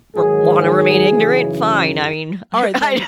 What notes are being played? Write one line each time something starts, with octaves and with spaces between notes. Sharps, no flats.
G#2 D#3 F#3 G#4
G#4
F#2 C#3 E3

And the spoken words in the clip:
r- want to remain ignorant, fine. I mean, All right, I.